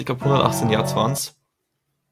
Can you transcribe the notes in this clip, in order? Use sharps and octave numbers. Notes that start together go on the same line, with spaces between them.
F#2 C#3 E3 E5
A5
A5
G5
F#2 C#3 F#3 C#5
D5
E5
C#5
D5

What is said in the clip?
Ich glaube 118 Yards waren es.